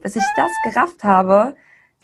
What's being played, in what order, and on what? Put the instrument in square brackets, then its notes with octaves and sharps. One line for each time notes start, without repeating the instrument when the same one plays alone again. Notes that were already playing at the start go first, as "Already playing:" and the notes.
[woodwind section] G5
G#5
A5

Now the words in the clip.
Bis ich das gerafft habe,